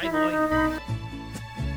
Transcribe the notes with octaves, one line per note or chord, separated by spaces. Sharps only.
E4
D#4
D#4
D#4